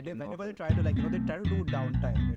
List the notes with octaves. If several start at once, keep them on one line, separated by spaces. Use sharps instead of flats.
F2 G#2 C3
B1 A3 B3 C4
F2 D3
A#2 D3
A#1
C2 F#2 B3